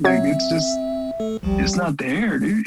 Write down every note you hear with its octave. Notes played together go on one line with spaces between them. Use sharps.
F#3 C4 E5 G#6
A3 A4
A1 D2 F3 G3